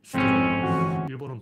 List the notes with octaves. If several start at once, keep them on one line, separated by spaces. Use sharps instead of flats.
A1 F2 G#2 G#3 C4 C#4
G1 E3 F#4